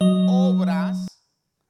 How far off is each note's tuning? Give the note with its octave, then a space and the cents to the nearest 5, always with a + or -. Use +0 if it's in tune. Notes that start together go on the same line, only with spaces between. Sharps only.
F#3 +0 D#5 +0